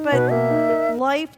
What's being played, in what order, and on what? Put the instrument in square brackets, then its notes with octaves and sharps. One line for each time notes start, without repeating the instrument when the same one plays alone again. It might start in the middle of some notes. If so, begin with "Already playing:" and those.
Already playing: [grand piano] D#4
[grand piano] B2 [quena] B4
[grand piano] A#3 [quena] E5
[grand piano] D#4
A#4